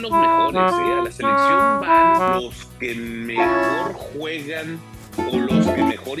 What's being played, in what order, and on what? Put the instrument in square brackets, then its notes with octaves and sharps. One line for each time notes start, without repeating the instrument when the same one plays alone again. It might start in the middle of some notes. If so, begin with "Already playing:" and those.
[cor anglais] E4
F#3
F4
C#4
E4
F#3
[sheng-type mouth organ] C#4 E4 C#5 [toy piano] F4 F5 [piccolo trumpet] A5
[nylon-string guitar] F4 A4
A#3 C#4 F#4
D#3 F3 A3
F4 A4 C5 E5
C#4 E4 A5